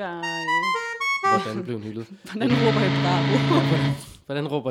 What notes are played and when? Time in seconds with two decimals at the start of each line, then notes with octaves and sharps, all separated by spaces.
0.23 A#5
0.48 B5
0.62 C6
0.74 A#4
1.01 C#6
1.23 G4
2.50 C#3 A3